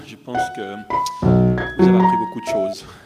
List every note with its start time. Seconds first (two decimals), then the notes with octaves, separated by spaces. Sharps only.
0.35 F#5
0.90 B5
1.22 B1
1.58 G#6
1.79 F#3
2.00 A#5
2.47 E5